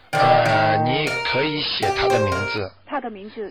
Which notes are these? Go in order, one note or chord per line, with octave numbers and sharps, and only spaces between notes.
D3 D#3
D#3
A#4
G4
C5
A#4